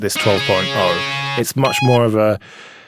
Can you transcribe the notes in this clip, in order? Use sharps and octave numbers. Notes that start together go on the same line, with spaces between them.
D#4 F4
G#4 C#5
G#5